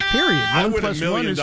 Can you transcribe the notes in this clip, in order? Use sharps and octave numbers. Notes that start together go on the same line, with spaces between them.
G4